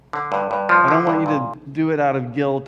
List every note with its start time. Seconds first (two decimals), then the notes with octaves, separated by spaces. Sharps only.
0.13 D3
0.32 G2
0.51 G2
0.69 F3
0.88 D3
1.07 G2
1.26 A#2